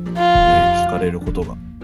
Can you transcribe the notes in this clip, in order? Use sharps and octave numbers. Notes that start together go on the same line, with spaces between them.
F4